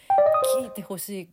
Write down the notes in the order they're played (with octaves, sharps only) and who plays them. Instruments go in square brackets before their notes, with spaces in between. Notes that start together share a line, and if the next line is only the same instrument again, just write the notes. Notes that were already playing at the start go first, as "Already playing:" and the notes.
[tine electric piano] G5
D5
D#5
D#6
C5